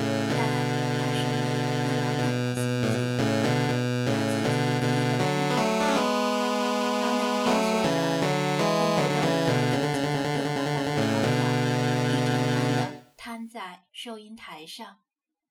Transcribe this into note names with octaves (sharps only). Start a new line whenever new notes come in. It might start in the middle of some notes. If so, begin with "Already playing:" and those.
Already playing: A2 C#3
B2 D3
B2
B2
A2
B2
A2 C#3
B2 D3
B2
A2 C#3
B2 D3
B2 D3
D3 F#3
B3
F#3 A3
D4
C#4
G#3 B3
F#3 A3
C#3 E3
D3 F#3
E3 G#3
D3 F#3
D3
C#3 E3
B2 D3
C#3
D3
C#3
D3
C#3
D3
C#3
D3
C#3
D3
C#3
D3
A2 C#3
B2 D3